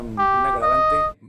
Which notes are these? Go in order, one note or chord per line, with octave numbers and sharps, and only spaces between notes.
G4
D#5